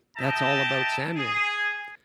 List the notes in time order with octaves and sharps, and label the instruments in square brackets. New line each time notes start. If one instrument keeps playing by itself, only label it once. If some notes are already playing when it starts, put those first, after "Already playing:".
[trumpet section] D#5 E5 G5 A5 A#5
G#4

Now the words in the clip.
that's all about Samuel.